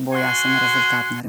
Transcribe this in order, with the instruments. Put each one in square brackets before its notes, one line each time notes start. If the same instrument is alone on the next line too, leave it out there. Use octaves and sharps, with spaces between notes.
[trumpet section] F#4 F#5 G#5 C6